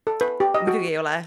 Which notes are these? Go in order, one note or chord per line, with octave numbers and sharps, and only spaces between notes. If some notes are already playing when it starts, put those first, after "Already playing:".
A4
B4
G4
D#5
F#4